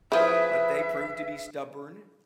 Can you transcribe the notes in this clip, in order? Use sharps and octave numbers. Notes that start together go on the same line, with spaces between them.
F3 E4 G#4 B4 E5